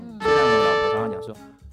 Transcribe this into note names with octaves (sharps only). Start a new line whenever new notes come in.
A4 D5